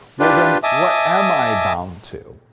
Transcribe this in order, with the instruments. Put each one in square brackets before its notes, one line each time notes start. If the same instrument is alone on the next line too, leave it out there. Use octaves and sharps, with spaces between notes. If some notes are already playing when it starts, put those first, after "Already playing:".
[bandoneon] D4 F4 G4 B4
D#5 E5 G#5 A5 D6 D#6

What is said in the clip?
Well, then, what am I bound to?